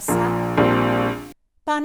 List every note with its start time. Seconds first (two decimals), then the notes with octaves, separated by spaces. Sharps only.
0.08 A#1 A#2 F3 A#3
0.58 A#1 A#2 G3 C4